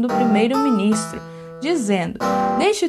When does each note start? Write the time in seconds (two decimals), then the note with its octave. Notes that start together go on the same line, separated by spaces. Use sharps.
0.09 G2 D#3
0.54 A4 D#6
0.92 E3
2.20 A#2 E3 G3 C4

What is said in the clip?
do primeiro-ministro, dizendo: Deixe